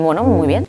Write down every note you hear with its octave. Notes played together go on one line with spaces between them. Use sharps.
F#2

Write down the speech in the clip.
bueno, muy bien,